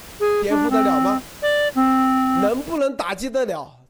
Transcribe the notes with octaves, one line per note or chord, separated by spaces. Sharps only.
G#4
D4
C4
D5
C4